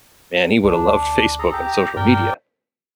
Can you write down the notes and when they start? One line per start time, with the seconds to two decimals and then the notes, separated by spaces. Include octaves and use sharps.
0.64 D2 D4
1.39 G#4 A4 A#5
1.53 G4 A#5
1.97 G2 A#4 D5 G5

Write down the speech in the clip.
Man, he would have loved Facebook and social media.